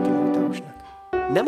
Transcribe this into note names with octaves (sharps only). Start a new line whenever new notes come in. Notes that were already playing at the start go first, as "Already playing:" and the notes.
Already playing: F#3 B3 D4 G4
F#4